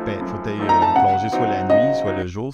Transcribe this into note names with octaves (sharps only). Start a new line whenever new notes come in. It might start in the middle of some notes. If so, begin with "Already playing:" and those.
Already playing: F#2 F3 A3 D#4
F#2
F3 A3 D#4
A#5
A5
C#3 F#5
F#3 C4 D#4
C#3 D#5
F#3 D#4